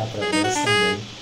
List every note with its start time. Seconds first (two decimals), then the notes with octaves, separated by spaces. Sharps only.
0.21 G#4
0.32 D#4
0.44 F#4
0.55 D4
0.67 G#4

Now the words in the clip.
através também